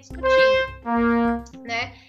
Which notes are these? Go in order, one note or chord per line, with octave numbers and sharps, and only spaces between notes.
C5
A#3